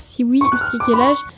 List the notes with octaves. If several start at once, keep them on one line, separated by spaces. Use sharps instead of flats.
C#6
F#6
F6
D6
B5
C#6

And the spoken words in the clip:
Si oui, jusqu'à quel âge?